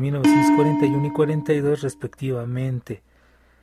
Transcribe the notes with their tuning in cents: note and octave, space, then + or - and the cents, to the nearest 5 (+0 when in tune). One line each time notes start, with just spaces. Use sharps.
D4 +0 E5 +0 A#5 +0